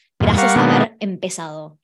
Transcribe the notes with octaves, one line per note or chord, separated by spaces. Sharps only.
E2 G2 A#2
G3 A#4 F5 F#5 C#6
B2 D#3 G#3 A#3 B3 D4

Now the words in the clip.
gracias a haber empezado.